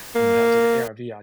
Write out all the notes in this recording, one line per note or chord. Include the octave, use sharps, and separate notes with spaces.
A#3